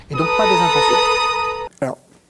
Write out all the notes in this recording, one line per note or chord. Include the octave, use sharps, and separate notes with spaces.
A4 B4 A#5 D#6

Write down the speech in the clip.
Et donc pas des intentions Alors,